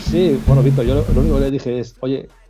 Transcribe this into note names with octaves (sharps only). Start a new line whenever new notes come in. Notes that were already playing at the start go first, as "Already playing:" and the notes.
D3 A3
C#3 A#3
G#1
D#1 A3